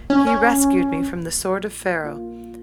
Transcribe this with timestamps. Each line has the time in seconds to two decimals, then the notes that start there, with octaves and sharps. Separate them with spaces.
0.10 C#4
0.27 C#4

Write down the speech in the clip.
He rescued me from the sword of Pharaoh.